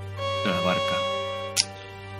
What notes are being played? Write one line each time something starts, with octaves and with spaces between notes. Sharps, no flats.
C#5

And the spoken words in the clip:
De la barca.